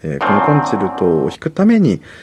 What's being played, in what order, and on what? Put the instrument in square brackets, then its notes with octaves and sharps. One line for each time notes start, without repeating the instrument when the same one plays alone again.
[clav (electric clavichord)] F#2 A#2 D3 D#3 C4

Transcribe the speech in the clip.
このコンチェルトを弾くために、